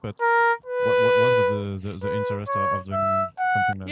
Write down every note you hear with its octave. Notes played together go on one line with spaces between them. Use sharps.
A#4
B4
B4
C#5
E5
F#5